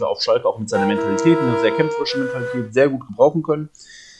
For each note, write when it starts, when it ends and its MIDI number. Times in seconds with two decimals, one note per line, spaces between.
0.75 2.05 70
0.75 0.90 79
0.96 1.82 64
2.08 2.61 71